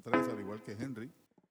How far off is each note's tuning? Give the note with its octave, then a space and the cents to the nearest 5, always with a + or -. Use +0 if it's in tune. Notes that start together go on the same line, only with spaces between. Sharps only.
C4 -45 E4 +0 G#4 +0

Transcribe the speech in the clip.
tres, al igual que Henry.